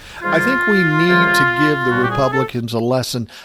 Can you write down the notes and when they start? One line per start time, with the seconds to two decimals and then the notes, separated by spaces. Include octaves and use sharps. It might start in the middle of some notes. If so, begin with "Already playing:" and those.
0.22 G#2 D#3 G3 A#3 F4
1.06 C#2 C3 D#3 G3 A#3
1.90 C2 A#2 G3 F#4
2.02 G4
2.11 G#4
2.32 A4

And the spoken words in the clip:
I think we need to give the Republicans a lesson